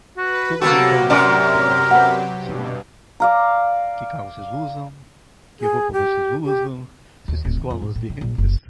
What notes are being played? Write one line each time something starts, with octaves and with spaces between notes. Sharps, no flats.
F#4 B4
C3 F#3 A#3 B3 F#4 G4 A4
F#2 A#4 D5
B4 C5 F#5
G2 B2
D5 F5 A#5
G#4
G4
G4
D#2
D1
D#3
F2
G#2
A2
D#3
A#1
F#1